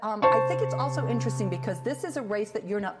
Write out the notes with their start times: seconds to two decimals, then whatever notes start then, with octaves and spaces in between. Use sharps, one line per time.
0.22 C3 C5 A5 C#6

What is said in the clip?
um, I think it's also interesting because this is a race that you're not